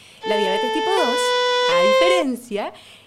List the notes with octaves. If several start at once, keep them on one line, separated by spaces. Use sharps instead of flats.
A4
B4
C5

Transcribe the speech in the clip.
La diabetes tipo 2, a diferencia,